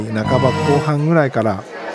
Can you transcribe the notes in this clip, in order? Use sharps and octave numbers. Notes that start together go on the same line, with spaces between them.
G1 D#3 A#4 B5 E7